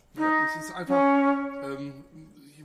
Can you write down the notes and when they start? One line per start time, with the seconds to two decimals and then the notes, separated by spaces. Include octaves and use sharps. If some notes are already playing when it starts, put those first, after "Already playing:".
0.17 D#4
0.87 C#4